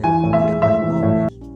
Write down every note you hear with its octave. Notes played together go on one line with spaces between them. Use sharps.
E3 G#5
A2
E5
G#3
A2 E5
E3
A2